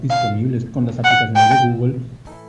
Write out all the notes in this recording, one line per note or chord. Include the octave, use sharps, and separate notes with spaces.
F5
F#5
G5